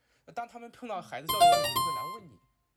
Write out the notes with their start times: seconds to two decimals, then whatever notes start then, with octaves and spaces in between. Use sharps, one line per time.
1.29 C6
1.41 F5
1.52 D5
1.64 A#5
1.76 C6